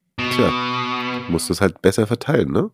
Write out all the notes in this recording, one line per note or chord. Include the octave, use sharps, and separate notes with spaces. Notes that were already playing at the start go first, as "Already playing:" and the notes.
B2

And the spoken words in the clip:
Tja, musst du es halt besser verteilen, ne?